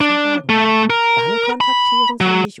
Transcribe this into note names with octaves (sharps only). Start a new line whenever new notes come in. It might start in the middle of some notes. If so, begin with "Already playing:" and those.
D4
A3
A#4
B5
F#3